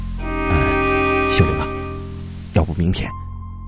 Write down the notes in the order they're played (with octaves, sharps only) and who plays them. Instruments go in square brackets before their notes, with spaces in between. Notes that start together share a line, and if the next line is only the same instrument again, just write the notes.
[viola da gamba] C#4 D#4 G4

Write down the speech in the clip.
呃，秀玲啊，要不明天